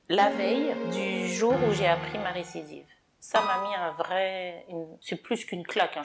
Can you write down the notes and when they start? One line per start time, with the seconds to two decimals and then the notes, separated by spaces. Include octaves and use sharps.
0.19 G#3 A#3 C#4 A#4 C5
1.50 D#2 F3 F#5
3.36 B5 D#6